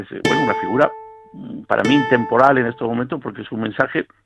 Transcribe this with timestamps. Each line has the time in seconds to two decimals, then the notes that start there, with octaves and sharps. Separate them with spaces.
0.25 A4
1.85 A4